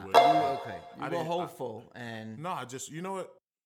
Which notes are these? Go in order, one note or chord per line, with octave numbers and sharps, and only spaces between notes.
C5 C#5 F5